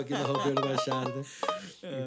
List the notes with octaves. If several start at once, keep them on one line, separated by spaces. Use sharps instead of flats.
C#5
C5
D#5
C#5
D#5
C5
C#5
C#5
D#5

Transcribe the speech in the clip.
aqui no Rompeiro Machado, né? Uhum.